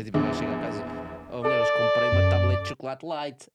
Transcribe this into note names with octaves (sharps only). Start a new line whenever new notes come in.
A#1 E2
A4 D5
F#2